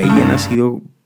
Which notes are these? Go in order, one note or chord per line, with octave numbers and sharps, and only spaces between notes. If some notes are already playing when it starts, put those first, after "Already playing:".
C#3
A3
G2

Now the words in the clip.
ahí han nacido